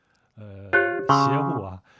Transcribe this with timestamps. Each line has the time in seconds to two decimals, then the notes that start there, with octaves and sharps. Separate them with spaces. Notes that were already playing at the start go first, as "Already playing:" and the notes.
0.73 F4 G4 C5 C#5
1.09 C#3 C6 C#6 E6